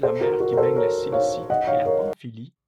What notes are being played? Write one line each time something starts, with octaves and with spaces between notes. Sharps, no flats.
A4 C5
F#4 A#4
F#4 A#4
A#4
A4 C5
A#4 C#5
C#5 F5
D#5 F#5
C#5 F5
A#4 C#5